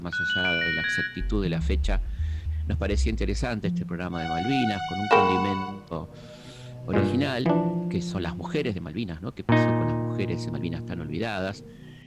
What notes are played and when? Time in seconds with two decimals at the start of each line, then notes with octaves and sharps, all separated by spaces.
0.13 F#6
0.30 F#7
0.45 D7
0.61 A#6
0.84 G#6
1.20 F#1
1.45 E3
1.61 C#2
1.83 E1
2.06 G#1
2.19 D#2
2.46 D#2
2.92 C2
3.12 A1
3.65 F3
4.10 F#5
5.11 G#3 A#3 G4 B5 C#6 E7
6.94 G2 A#2 G#3
7.46 E3 F3 D4
9.49 A#2 D#4